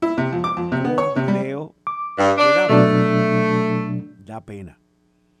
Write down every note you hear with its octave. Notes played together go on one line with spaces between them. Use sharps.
E4
C3
F2
D6
F2
C3
B3
C#5
C3
G3
D6
G2
D4
B2 F#3 A3 D4